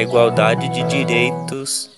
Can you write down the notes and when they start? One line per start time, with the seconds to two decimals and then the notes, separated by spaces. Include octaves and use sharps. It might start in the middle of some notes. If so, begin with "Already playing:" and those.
Already playing: B2 F#3 G#5
0.10 B1 E5 F#5
0.31 E3 G#5 A5
0.57 E3 F#5
0.79 A1 E5
0.91 C#5
1.01 B3 F#5
1.12 G#5
1.23 B3 B5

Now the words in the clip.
igualdade de direitos